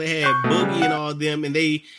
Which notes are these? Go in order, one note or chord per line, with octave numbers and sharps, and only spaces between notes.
C#6 F#6 G6 C7
B2 A3
C#3 G3
F#5